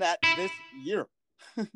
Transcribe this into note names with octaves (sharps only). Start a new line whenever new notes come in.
E4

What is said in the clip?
that this year.